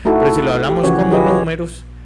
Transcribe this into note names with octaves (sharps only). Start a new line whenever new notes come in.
A3 D#4 E4 F#4 A4
A4
G4
C#3 E3 F3 C#4 F#4 C#5
D#3 F4 G4 G#4 B4 D#5
C#5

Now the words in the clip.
Pero si lo Ah, hablamos como números,